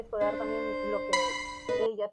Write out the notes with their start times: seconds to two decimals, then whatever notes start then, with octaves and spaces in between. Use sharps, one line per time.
0.21 D4 C5
1.13 B5 C7
1.69 B4 D#5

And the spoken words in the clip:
explorar también lo que ella